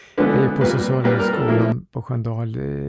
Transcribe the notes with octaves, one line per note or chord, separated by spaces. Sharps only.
D2 D3 F3 G#3 B3 B4
A#2 G3 A#3 B4
A#2 G3 A#3 B4
A#4
A4
A2 F3 A#3 E4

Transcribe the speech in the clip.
Jag gick på Socialhögskolan på Sköndal